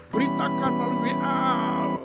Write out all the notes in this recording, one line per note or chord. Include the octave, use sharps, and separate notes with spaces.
E3 G3 B3 C#4 B5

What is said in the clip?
Beritakan melalui WA,